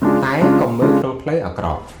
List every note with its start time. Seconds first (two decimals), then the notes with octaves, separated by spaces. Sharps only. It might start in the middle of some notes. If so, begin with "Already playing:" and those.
0.02 C#3 G#3 D4 F4
0.41 C#3 G#3 D4 F4
0.82 C#3 G#3 D4 F4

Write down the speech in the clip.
តែកុំមើលក្នុងផ្លូវអាក្រក់